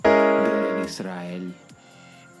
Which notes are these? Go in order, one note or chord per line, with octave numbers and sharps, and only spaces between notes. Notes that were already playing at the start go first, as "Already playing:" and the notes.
G#3 C#4 E4 G#4 A#4 D#5